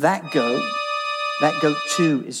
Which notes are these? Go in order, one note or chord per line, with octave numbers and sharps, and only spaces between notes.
D5 D#6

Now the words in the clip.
that goat, that goat too is